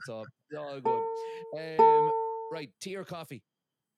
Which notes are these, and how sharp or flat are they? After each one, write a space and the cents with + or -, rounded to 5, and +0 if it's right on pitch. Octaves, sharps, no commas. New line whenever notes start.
A4 +45
A4 +35